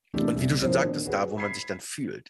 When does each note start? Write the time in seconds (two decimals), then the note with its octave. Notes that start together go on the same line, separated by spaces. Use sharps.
0.13 C3 E3 A3 D4 G4 A#4
0.34 G1 C2
0.62 F3 C#4 E4 A#4 C5
0.82 A#2 D3 D#3
1.05 F#4 G#4 B4 F#5
1.37 B5 G#6 B6 C7